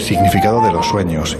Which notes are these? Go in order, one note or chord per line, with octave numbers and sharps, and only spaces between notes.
F5
G5
A5
A#5